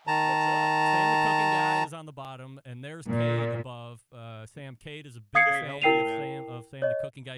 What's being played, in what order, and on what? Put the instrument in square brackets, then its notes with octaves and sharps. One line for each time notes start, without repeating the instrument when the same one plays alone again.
[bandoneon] D#3 A5 A#5
[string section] A#2
[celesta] F5 D#6 G#6 C7 C#7
B6
E4 A#4 G5 C7 D#7 F7
C#5 D#5